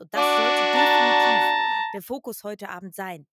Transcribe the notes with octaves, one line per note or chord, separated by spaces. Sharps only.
D4 F#4 D6
A5 A#5